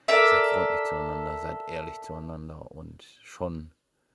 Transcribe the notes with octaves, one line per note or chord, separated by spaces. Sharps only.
A4 A#4 D5 E5